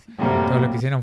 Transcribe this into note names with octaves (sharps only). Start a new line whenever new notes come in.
F#2 A2 C3 F#3 G3 A#3